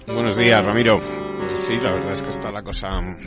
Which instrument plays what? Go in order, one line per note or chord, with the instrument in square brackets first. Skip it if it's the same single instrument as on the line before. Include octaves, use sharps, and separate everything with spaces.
[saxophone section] D2 G3
F#3
D2
G3
D2
F#3
C#3
F#3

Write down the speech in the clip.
Buenos días, Ramiro. Pues sí, la verdad es que está la cosa